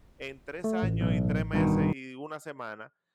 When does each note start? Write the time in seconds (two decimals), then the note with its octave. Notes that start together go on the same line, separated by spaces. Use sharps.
0.64 A3
0.82 A1
1.01 B1
1.53 G2 B2 D#3